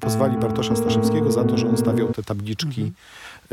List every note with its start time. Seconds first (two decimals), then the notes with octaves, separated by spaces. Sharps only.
0.02 A2
0.20 A2
0.37 A2
0.54 A2
0.70 A#3
0.87 A2
1.04 A#3
1.21 A2
1.39 B2
1.55 A#3
1.72 A#3
1.89 B2